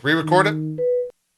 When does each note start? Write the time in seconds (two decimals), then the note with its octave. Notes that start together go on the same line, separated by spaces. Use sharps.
0.21 D#3
0.78 B4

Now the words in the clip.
Re-record it?